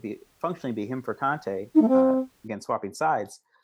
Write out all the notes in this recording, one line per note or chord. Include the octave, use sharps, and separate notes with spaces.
D#4
A3
C4